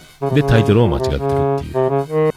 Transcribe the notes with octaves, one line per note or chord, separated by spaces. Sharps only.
C#3
C3
C#3
A#2
C3
C#3
C3
C#3
D#3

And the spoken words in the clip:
で、タイトルを間違ってるっていう。